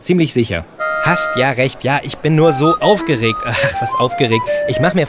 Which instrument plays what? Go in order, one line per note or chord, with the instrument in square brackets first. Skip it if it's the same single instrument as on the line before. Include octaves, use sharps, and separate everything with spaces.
[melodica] D#5 [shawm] F5
[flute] G5
D#6
D#5
E4
D#6
C#5
G5
C6
F5
B5
D5
D#5